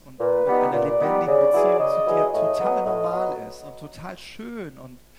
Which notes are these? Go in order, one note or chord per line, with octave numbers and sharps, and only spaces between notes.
A#2 B4
G3 B3 D#4
A#2 D5
G3 B3 D#4
C#3 D5
F#3 B3 E4 G#4
C#3 D#5
F#3 B3 E4 G#4
A2 D#5
F#3 B3
A2 D#5
F#3 B3